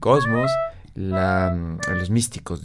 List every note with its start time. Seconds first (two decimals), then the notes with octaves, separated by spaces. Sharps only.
0.16 C#5
0.25 D5
0.35 D#5
0.44 E5
1.12 E5
1.25 F5
1.37 E5
1.81 D5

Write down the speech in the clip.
cosmos, la, mm, los místicos